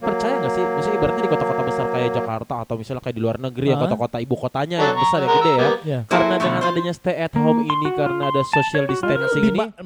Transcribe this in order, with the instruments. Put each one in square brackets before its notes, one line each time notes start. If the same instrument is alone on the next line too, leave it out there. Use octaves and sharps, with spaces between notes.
[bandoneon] F#3 A#3
[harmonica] F#3 D4 A4
A#5 C#6
F#3
G#3 A#4 F#5
A#5 E6
G3 A#3 B3
[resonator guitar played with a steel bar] A#3 E4 F#4 G#4 A4 C5
B2 D3 D#3 A3
F4 C5
[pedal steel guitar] A#3
C6
F#4
F4
C6
A5
C#5
F#4
F4
A#4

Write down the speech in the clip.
percaya nggak sih? Maksudnya ibaratnya di kota-kota besar kayak Jakarta atau misalnya kayak di luar negeri yang Ah. kota-kota ibu kotanya yang besar yang gede ya. ya. Karena dengan adanya stay at home ini karena ada social mereka distancing lebih ini